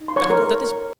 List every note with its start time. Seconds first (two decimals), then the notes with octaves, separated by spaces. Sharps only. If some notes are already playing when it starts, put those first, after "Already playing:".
Already playing: D#4
0.08 C6
0.16 C#5 C#6
0.30 A#4 C#5